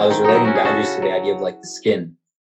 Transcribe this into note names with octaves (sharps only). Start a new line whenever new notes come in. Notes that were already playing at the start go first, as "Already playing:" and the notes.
Already playing: C4 E4 F#4 G#4
D#3
F#3 D#4
E4
C#4 F#4
G#4
C#3 F#4 A4
C#3
F#3